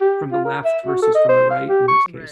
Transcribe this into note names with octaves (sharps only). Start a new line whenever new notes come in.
G4
F4
A#4
E5
F#4
A4
D#5
C5
F5
G4
C#6